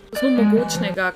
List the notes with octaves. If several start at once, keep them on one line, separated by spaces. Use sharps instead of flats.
D5
G#3
E3
F3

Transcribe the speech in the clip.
zelo mogočnega,